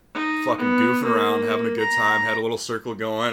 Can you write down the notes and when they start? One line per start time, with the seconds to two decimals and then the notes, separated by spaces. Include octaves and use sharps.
0.14 D#4
0.57 B3
1.03 A#3
1.79 A#5